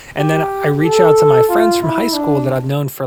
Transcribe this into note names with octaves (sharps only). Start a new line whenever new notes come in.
G4
A4
F4
E4
D4